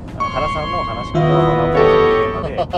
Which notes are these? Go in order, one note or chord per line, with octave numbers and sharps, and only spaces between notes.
C#5 C6 C#6
D#3 B3 E4 F4 D#5 E5
G4 A4 C#5 D#5 C#6